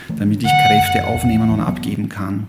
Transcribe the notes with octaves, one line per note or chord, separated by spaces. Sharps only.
E3 A3
D3 F#3 F#5
F#2
E2 A2
E3 A3
E3 A3
F#3 B3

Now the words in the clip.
damit ich Kräfte aufnehmen und abgeben kann.